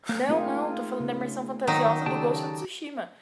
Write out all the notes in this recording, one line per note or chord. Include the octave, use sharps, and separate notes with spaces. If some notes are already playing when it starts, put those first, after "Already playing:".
A#3
A3 A#3 C4 D#4 F4 G#4
C#3
D#3 F#3 D#4
C#3 G4 A4 D5 G5 A5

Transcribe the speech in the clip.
Não, não, tô falando da imersão fantasiosa do Ghost of Tsushima.